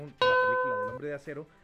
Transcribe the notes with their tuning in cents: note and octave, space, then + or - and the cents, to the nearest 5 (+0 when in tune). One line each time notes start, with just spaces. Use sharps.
B4 +45